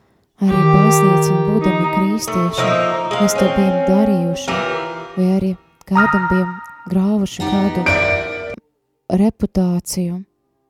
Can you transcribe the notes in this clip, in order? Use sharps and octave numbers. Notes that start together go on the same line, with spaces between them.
D#3 G4
D#4
A3
F3 A#3 D#4 E5
G#3 F5
C4 C#4
E3 F4 G4 A#4
A#5 D#6 F6 A#6
B3 D#4 G4
A#4 D5 E5 D7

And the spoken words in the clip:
arī baznīca un būdami kristieši, mēs to bijām darījuši, vai arī kādam bijām grāvuši kādu reputāciju.